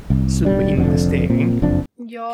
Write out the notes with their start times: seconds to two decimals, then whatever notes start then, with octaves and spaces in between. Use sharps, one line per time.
0.10 C2
0.45 D1 B1 G3 D4
0.76 F1 F2 A#2 D3
1.30 A#2 C4
1.62 F#1 F2 F3 D4